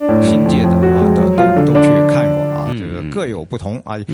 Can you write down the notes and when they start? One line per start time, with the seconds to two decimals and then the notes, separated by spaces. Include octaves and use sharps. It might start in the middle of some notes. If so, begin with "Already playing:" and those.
Already playing: D4
0.09 A2
0.27 A2
0.46 F2
0.64 F2
0.83 F#4
1.01 G#3
1.20 F#3
1.38 F4
1.56 D3
1.75 D4